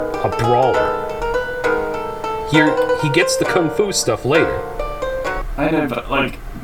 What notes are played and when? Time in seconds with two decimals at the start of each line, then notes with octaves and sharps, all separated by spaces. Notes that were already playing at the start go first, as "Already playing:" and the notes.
Already playing: D#3 G#3 B3
0.14 G4
0.32 A4
0.44 G#4
0.62 A#4
0.74 D#3 G#3 B3 A4
1.09 A4
1.22 A#4
1.34 B4
1.64 D#3 G#3 B3 A#4
1.94 A4
2.24 A4
2.54 D#3 G#3 B3 A#4
2.67 C5
2.77 B4
2.89 B4
2.99 A#4
3.22 C5
3.44 D3 F#3 A#3 D5
4.35 D3 F#3 A#3 C5
4.79 D5
5.02 C5
5.25 D3 F#3 C#5